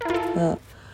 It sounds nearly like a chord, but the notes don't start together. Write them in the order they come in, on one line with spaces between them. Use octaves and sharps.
A#4 E4 F4 A4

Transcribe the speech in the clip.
嗯，